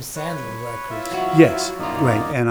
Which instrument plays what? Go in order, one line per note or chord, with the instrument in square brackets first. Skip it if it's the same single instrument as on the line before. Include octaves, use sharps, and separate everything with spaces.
[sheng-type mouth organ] B4 C#5
E4 F4 E5
[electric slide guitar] F#3 F#4
[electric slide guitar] F#2 D#3 F4 [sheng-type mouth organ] A#3 D5 D#5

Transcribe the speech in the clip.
Sandler record. Yes, right. And